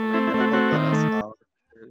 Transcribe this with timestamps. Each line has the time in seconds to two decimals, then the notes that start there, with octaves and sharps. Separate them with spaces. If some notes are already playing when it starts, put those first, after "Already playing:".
Already playing: A3
0.14 C4 E4
0.27 E4
0.34 A3
0.40 F#4
0.53 C4 F#4
0.72 D#3
0.93 A3